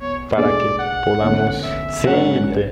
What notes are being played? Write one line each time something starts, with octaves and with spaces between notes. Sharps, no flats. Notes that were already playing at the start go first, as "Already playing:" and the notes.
Already playing: E2 B2 C#5
E2 B2 A3 D4 G#4 D5
F#5
E2 D3 A3 C#4
E5
C#3 F#3 C#4 F#4 F#5